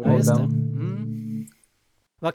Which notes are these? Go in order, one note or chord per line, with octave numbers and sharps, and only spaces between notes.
A#2 D3 A3